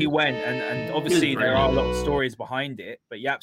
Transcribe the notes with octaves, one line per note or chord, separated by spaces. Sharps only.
D#4 A4
E3
B1 F#4 B4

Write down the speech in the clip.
he went, and and obviously there are a lot of stories behind it, but Jaap